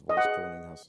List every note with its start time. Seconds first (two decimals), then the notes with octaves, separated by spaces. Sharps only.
0.09 D#5
0.17 F#5
0.25 G#4